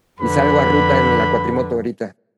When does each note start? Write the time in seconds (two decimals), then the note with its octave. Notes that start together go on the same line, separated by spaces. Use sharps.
0.21 F2 D3 B4 B5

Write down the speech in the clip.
y salgo a ruta en la cuatrimoto ahorita.